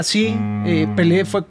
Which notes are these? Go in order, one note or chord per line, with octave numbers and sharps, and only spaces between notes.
G#2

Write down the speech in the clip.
así, eh, Pelé fue,